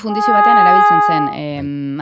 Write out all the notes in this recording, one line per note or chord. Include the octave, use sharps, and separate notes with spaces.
G#4